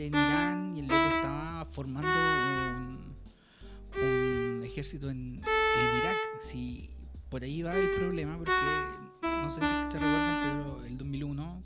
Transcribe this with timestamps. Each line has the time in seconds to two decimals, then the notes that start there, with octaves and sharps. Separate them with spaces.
0.14 D4
0.90 E4
2.03 F#4
3.94 G4
5.45 A4
7.72 G4
8.47 F#4
9.23 E4
9.61 D4
9.99 D4